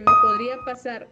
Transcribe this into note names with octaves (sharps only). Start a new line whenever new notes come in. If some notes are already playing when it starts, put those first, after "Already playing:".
D#6